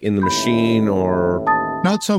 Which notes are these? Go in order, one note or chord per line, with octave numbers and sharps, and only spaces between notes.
A1 D#2 A2 B5 G6
A5 D#6 A6